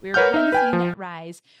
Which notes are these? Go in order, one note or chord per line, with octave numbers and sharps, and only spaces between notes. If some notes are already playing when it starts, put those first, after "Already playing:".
A#4 B4 C#5 F#5 F6 G6
D#4 E5
B4 G5 G#5
F3